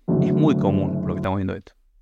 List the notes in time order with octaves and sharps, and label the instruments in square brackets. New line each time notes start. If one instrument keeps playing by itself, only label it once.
[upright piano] F#1 F#2 D3 A3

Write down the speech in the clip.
es muy común por lo que estamos viendo esto.